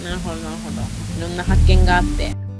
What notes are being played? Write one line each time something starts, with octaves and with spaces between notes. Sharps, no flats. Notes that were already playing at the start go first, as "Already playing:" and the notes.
A3
G#1
D#1 D#4
C4 D4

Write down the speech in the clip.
なるほど、なるほど。いろんな発見があって、